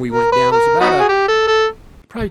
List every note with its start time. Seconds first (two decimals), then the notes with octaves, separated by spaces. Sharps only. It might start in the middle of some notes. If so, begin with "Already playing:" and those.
0.12 A#4
0.32 B4
0.52 A#4
0.80 B3 D#4 F#4
0.99 G#4
1.09 G4
1.28 A4
1.47 A4